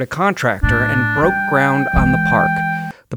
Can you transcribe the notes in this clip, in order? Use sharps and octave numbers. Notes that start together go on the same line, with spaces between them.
A2 D4
G3 G5
E3 G#3
G5